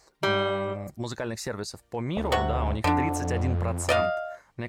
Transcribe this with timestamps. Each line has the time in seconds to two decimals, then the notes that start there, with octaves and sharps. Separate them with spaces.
0.23 G3
2.17 D2
2.32 C3 F#5 C#6
2.84 F2 D3 D4
3.89 D5 D#5 F5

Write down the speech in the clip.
музыкальных сервисов по миру, да, у них 31%. Мне